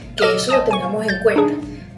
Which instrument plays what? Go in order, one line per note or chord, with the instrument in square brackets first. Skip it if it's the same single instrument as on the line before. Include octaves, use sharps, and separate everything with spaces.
[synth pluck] A4 D#5 D6 E6 F6
D#5 G#5 A5 D#6
G#5 C#6
G6 A6
D4 D#4 G#4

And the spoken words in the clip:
que eso lo tengamos en cuenta.